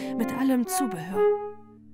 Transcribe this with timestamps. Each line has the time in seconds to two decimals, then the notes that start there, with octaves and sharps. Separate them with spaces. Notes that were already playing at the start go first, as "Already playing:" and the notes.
Already playing: D3 G3 C4
0.20 F4
0.66 F#4
1.13 G#4